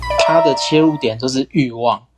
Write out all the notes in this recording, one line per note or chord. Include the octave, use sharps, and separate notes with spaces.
B5
D5
E5
A#5